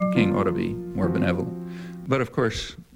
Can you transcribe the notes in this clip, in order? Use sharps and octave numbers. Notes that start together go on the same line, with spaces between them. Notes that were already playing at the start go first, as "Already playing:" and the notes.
Already playing: F3 F#3
F3 A#3 F4
F3 C4 F#4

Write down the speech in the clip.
The king ought to be more benevolent. But of course,